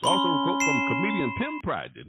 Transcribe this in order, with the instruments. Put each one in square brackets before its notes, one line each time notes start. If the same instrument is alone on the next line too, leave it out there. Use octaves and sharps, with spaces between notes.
[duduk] C#4 [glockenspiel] B5 C6 G7
[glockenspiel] C7 E7